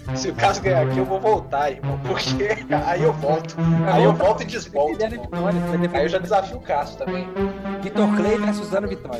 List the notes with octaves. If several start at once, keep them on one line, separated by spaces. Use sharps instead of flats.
C3
A#2
C3
C#3
B2
C3
D3
D#3
E3
E3
F3
F#3
G3
G3
G#3